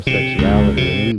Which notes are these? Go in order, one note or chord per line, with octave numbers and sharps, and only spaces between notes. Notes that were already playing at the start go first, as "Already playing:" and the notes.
C3
C#2
C3